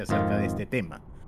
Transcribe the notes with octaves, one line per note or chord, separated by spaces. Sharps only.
G#1 F2 D#3 F4